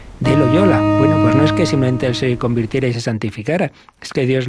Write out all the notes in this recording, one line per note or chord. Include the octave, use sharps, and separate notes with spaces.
G#2 D#4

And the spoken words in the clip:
de Loyola. Bueno, pues no es que simplemente él se convirtiera y se santificara, es que Dios